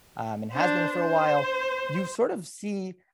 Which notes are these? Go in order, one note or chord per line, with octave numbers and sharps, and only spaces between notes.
D4 C5
C5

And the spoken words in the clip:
um, and has been for a while, you sort of see